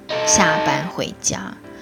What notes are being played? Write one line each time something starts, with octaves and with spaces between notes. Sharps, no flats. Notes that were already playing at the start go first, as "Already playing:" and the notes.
D#4 A4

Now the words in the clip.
下班回家？